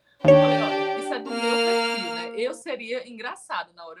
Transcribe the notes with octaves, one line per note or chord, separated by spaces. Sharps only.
D#2 D4 G4 C#5
A#3 F6